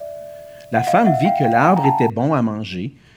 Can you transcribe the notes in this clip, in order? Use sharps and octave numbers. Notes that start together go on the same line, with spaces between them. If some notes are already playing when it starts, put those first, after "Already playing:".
Already playing: D5 E5
F#5
D#5 F5
E5 F#5
F5 G5
F5 G5
F#5 G#5
A#5
G5 A5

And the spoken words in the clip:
La femme vit que l'arbre était bon à manger